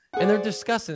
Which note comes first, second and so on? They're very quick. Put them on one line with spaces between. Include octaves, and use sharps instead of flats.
F#5 G#4 C5 D5